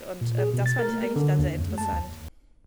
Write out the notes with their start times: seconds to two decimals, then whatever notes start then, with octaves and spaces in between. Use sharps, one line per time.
0.21 A#2
0.38 G#4
0.54 B2
0.66 A6
0.79 A#4
1.02 A#4
1.16 D3
1.39 D#2
1.60 F2
1.78 A5
1.93 D#2